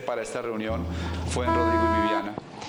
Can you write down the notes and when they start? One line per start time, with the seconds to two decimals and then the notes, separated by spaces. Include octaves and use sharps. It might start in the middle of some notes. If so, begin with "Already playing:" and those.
0.69 E2 F3 C#4
1.46 E4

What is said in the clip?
para esta reunión, fue en Rodrigo y Viviana.